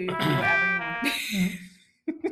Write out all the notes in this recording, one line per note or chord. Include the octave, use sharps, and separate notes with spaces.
E4
G4
A#3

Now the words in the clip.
You can be whatever you want to be.